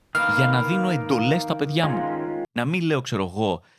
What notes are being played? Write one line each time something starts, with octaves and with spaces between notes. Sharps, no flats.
D#3 A#3 B4 F5
D#3 G#3 C#4 F4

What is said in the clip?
για να δίνω εντολές στα παιδιά μου. Να μην λέω ξέρω εγώ